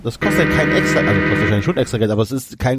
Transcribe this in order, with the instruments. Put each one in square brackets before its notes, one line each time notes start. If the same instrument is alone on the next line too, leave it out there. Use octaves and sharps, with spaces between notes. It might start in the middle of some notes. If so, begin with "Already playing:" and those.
[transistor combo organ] D2 D#3 F3 G3 D#4 B4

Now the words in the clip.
Das kostet ja kein extra, also kostet wahrscheinlich schon extra Geld, aber es ist kein